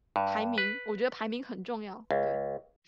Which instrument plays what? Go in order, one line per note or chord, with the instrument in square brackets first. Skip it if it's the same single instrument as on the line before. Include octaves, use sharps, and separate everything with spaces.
[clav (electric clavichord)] G2
B4
C#2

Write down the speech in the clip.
排名，我觉得排名很重要。对，